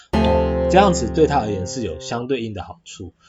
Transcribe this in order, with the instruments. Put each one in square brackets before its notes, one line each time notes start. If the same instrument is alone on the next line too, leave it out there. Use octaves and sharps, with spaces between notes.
[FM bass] D2 [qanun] C3 C6 [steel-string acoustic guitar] F3 A3 G#5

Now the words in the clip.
哦。这样子对他而言是有相对应的好处，